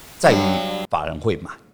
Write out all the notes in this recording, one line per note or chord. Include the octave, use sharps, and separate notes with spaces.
G2 F#3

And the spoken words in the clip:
在于法人会买，